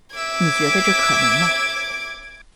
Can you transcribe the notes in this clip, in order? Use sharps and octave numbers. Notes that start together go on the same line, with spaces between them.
E5 D6 G#6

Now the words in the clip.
：“你觉得这可能吗？”